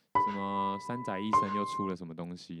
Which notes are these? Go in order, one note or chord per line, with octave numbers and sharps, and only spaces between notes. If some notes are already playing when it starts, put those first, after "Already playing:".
B5
C6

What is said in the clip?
什么三宅一生又出了什么东西？